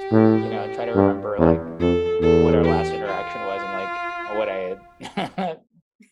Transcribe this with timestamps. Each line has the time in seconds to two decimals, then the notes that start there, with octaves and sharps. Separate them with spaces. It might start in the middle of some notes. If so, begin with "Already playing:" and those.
Already playing: G4
0.12 A2
0.96 G2
1.38 E2
1.80 F2 A4
2.22 E2 A4
2.64 G4
3.06 F4